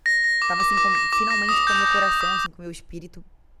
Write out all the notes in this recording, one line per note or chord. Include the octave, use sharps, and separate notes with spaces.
A#6
A#6
D6
D6
D6
A#6
D6
A#6
D#6
G6
G6
A#6
D#6